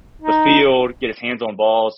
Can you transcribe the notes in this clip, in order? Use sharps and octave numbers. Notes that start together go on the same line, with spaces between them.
D#4